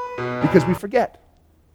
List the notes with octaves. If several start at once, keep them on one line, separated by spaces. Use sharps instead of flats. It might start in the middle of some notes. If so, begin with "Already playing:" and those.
Already playing: B4
B2
E2